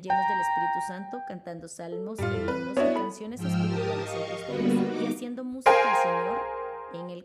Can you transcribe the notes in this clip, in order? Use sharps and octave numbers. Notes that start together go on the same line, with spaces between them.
G5 A#5
A4
F#2 A2 G3 F4 C#7
F2 E4 A4
C4 B4
B3 D4 E4 F#4 C#5
A4 B5
G#2 F3 G5 E6 F6
G4 A#4 A5 D#6
D#5 F5 C#6
D3 G3 A#3 B3 F#4 B4
D#4 D6
G#4 A#4 C5 F5 G5 G#5